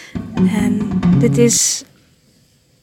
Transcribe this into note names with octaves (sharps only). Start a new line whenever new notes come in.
A3
F#3
B3
B3
F#3
F3
C#3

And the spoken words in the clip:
En dit is.